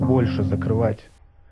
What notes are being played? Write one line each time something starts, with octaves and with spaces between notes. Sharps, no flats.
F#2 C#3 C4